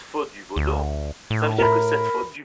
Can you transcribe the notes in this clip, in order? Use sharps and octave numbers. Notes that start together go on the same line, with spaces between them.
D2
A2
A#4 B5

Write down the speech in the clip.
faute du veau d'or, ça veut dire que cette faute du